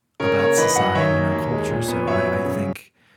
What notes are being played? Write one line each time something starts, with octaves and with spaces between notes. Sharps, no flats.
C#3 A#4 C#5
A#3 A#4 C#5
E3 B4 D#5
F#2 D#5 F#5
D#3 C#5 E5
A#3
D#2
G#3
A#2
B3
F#2 C#5 E5
F#3
C#3